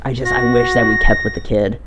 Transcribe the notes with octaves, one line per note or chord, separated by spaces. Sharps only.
F#4 A#6